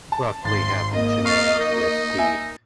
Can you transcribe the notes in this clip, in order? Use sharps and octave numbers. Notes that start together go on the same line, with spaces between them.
A5
G#1 C6 A6
A#3 D#5
F5 C#6 A6
D#4
E5 G#5